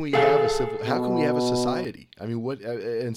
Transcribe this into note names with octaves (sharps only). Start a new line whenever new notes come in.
G#4 A4 F5
B2